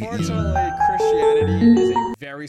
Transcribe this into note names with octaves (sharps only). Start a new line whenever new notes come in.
E3
D#2
G5
G#5
A4
A4
F#2
A#3
F#4
A#5